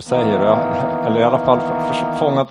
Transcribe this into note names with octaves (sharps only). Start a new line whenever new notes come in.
D#3 E3 A#3 B3